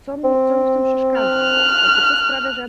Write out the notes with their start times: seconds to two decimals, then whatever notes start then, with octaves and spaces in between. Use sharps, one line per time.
0.24 C4
1.21 F6 F#6